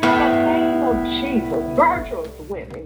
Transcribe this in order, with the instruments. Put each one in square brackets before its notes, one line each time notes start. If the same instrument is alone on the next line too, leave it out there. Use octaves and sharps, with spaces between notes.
[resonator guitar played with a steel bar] A2 [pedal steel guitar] B3 E4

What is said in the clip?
in the name of Jesus, virtuous women,